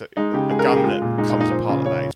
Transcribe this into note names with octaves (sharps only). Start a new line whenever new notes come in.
G#3 D#4
C#3 G4
G#3 G#4
A#4
C#3 G#4
G4
G#3 F4
A#2
G#3 D#4
D#4
A#2
D#4
F3 C5
C#3
C#3 C#5